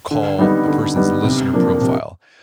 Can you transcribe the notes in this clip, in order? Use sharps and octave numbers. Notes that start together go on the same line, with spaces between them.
D3
G3 B3 D#4
D3
G3 B3 D#4
C3
F3 A#3 D4
C3